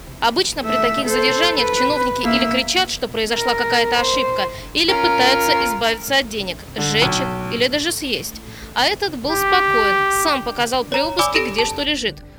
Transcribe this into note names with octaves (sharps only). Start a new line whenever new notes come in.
A3 E5
A4 C5
B4
A#3 E5
A#4
C5
C#4 F4 A#4
D3
B1
G4
C#5 A#5
D5 G#5 B5 D6 E6 G7
G4 A4 A#6 D7
A5